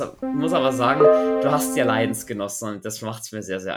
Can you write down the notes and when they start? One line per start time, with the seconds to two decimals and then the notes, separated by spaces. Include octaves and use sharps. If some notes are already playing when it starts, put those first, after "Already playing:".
0.22 C4
1.00 A4 D#5